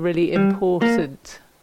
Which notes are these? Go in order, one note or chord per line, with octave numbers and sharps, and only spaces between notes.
G3
A#3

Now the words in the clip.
really important